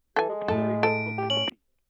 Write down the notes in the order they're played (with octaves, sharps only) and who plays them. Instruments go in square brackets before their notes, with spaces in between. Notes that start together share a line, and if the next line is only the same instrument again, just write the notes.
[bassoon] E3 [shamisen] A4 G#5
[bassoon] G#3
[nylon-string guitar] A2 A5 [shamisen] A4
[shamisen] A4 [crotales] D7
[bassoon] G4
[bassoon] C#4 [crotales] F#7